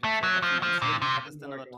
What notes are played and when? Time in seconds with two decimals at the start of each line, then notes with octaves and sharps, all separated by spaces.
0.04 A3
0.23 F#3
0.43 F3
0.63 F3
0.82 A#2
1.02 C3